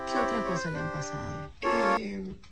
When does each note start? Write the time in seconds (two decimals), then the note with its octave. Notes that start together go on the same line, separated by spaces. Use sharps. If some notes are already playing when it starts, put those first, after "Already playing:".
Already playing: C4 E4 G4
0.15 C#5
0.45 C#5
0.55 C5
0.65 B4
0.73 D4 G4 C5
1.63 A#3 C#4 F4 A4 C#5